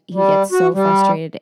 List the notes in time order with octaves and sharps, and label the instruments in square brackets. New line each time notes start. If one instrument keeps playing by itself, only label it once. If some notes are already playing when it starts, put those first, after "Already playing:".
[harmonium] G3
F#4
G3